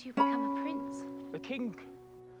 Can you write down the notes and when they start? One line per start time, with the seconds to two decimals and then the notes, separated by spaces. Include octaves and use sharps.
0.17 C#4 B5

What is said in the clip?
you become a prince? The king